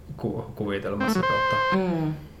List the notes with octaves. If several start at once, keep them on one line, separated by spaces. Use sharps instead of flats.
C4
A3
F#3
C5